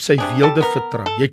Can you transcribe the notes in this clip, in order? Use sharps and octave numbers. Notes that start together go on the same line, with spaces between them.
C3 D4 G#4
G3 A4 A5
B3 A#4
A4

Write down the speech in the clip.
sy weelde vertrou. Jy